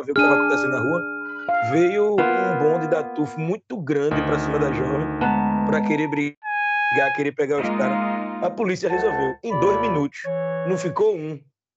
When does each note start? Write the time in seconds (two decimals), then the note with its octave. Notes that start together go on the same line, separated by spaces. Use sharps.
0.16 D4 G#4 F6 D#7
1.49 F5
2.18 A#3 B3 F4
4.11 D2 D#3
5.21 G#3 B3 A5 A#5
6.44 G#5
7.58 G#3 A#3 D#4 F4
8.90 C#2 A4 C5 F#5 A5
9.51 D#2 C3 F4 D5 B5
10.25 E3 C#5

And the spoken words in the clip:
ver o que estava acontecendo na rua. Veio um bonde da TUF muito grande para cima da jovem, para querer brigar, querer pegar os caras. A polícia resolveu, em dois minutos. Não ficou um.